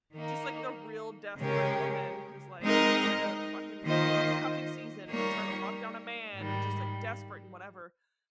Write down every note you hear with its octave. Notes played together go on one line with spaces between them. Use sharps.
D#3 A#3 D#4
C#3 G#3 C#4 G4 A#4
G#3 C4 D#4 A#4 D#5
D#3 A#3 F4 C5 D#5
G3 A#3 D#4 A#4 C#5
G#2 D#3 G3